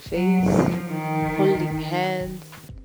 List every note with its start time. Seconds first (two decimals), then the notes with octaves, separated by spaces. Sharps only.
0.14 F#3
0.51 F3
0.89 D#3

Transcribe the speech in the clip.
face, holding hands.